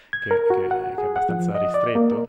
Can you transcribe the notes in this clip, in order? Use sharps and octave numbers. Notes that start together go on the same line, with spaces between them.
G#6
A#4
F#4
F#5
G#4
F#5
F3
D#5
D5
A#3
A#4